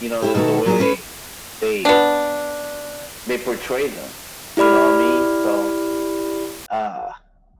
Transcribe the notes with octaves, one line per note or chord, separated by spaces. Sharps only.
E4 G4
B2 D#3 A3 F#4 A4
F#3 D4 G#4
C#4 B4
B3 D4
E4 G4 D5 B5 F6